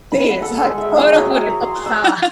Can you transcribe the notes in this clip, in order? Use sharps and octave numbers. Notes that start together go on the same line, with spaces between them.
B5
F#5
A4
G#3
E5
G#4
F#3
A#4
C6
E6